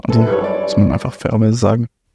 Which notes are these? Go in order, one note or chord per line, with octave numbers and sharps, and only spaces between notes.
F#2 A4
B4
G3
C#5
D5